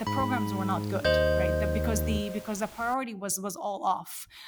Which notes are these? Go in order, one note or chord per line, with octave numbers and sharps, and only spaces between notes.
G#2 B5
D#2 C5 D#5 G6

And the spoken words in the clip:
The programs were not good, right? The, because the because the priority was was all off.